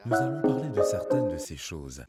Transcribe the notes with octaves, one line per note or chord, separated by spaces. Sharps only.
E4 C#5 E5 F#5 E6 F#6
C4 D#4 G#4 C5
G#4 C5 D5 D#5 D#6
D4 B4 C5